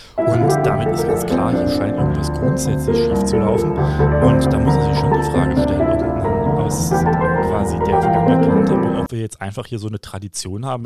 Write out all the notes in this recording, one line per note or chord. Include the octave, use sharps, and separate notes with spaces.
F3 E4 E5
F4 F5
D3 A4
G4
F1 G4
F3 A4
A#4
A#1 A4
A#1 C4 C5
A#1 D4 D5
A#1
D2
F3
D2 C4 C5
D2
F3 A#3 A#4
C2
C2 A4
A#4
F3 A4
D2 G4
D2 A4
D5
D2 C4 C5
D2
D3 A#4 A#5
D3
A#4 A#5
F3 A4 A5
D2 C4 C5
C3 D4 D5
F3 E4 E5
F1 F4 F5
F1 A#4 A#5
D3 A#4 A#5
E2
E2 G4 G5
A4 A5
E2
C5 C6
E1 A#4 A#5
E1
E1 A#4 A#5
G4 G5
E1 F4 F5
A#4 A#5
A1 C4 C5
A#3 A#4
G2
A4
F3 G4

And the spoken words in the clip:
Und damit ist ganz klar, hier scheint irgendwas grundsätzlich schief zu laufen. Und da muss man sich schon die Frage stellen, ob man aus quasi der Vergangenheit gelernt hat oder ob wir jetzt einfach hier so eine Tradition haben